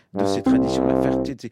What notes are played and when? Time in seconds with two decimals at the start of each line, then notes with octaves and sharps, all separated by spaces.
0.16 G2
0.46 C2 C4